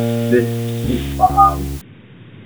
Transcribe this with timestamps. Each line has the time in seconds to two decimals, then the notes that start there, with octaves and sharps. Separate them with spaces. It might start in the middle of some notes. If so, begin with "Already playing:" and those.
Already playing: A#2
0.38 A#2
0.84 C#2
1.29 C#2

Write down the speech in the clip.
this um,